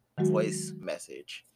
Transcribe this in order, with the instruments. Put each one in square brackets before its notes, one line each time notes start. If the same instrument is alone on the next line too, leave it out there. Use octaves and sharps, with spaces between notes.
[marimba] D#3 F#3 G#3 F#4